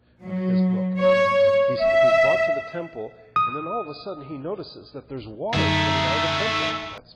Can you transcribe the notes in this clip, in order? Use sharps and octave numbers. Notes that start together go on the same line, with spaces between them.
F#3
C#5
E5
D#6
F#2 D3 A3 D#4 G#4 E5